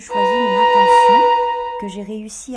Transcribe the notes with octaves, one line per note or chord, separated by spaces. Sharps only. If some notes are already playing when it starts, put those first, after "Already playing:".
B4 A#5